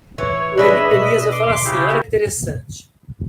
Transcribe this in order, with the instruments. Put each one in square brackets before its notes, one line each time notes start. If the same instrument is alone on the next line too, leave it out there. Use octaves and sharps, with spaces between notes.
[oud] E3 [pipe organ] C#5
[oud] D4 G#4 B4 [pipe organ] D#5 E5 B5
[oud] B2
[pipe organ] C6 D6
C#3 E4 G4